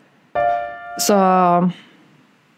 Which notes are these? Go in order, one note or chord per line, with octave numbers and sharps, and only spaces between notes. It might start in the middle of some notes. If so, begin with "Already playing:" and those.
D5 F5